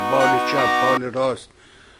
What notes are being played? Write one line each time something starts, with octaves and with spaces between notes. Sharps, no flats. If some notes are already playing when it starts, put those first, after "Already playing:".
Already playing: B3 D#4 F#4
F#5 A#5
A#5 D6